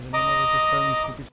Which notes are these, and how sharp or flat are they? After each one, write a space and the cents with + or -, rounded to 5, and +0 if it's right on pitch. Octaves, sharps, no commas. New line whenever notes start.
D#5 +0 A#5 +0 D6 +0